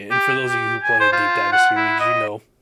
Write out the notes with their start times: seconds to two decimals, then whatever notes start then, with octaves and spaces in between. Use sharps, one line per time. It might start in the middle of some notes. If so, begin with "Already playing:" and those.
0.11 G4
0.48 G4
0.83 G#5
1.00 C5
1.13 F4
1.53 F#5
1.77 E4
2.00 D#5